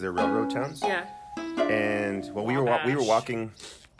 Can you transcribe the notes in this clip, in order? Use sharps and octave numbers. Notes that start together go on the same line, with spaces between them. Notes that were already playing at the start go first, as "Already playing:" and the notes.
C#4 D4 B4 G#5
F#5 G#5
E4
D4 F4 D5 E5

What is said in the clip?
they're railroad towns. yeah. And well, we were we were walking